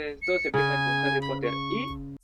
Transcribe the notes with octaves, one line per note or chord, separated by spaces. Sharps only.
C#7
C#3 G#5
B5
C#6